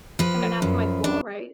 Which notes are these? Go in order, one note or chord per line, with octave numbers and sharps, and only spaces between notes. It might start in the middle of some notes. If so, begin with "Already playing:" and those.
F3 B4
F#2
D4